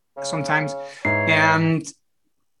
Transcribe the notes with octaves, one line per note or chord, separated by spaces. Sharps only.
C#3
G#2 E3 C#5 C7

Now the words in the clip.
sometimes, and